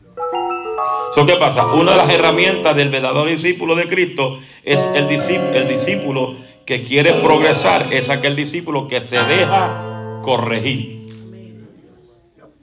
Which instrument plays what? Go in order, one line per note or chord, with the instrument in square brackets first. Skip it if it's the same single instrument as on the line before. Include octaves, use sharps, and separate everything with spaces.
[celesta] B4 G#5 E6
F4 F#5 G5 A#5 F7
E6 E7
A4
D#5 F#5 G#5 C#6 D#6
B4
[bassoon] F2 [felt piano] A#5 B5 D6
[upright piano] F#3 F#4 [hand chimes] C#5 D#5
[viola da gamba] D3 F#3 C#4 [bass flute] C5 [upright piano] F5
[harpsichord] A#2 C#3 A3 B3 C4
F3 B3 C#4 E4
C4 F#5 G#5
B3
[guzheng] A2 C5 F5 G5